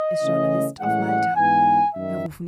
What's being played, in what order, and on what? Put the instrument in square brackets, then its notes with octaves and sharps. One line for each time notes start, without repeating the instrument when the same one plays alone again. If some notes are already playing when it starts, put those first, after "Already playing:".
Already playing: [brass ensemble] D#5
C#3 E3 A3 C#4
A2 E3 G#3 C#4 F#5
G#2 E3 B3 G#5
F#2 D#3 E5